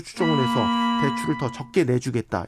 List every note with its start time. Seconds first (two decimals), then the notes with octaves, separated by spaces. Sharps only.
0.16 A#3 B5